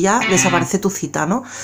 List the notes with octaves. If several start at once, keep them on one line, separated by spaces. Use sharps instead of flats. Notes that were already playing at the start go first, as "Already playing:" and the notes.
A3
F#3
C3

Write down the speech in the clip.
ya desaparece tu cita, ¿no?